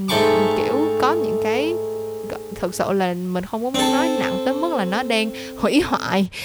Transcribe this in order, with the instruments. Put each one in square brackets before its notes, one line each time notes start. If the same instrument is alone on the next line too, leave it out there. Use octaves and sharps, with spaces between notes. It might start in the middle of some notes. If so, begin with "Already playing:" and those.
[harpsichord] G#2 A3 G5 B5 C#6 D6
C4 A4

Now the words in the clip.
kiểu có những cái thực sự là mình không có muốn nói nặng tới mức là nó đang hủy hoại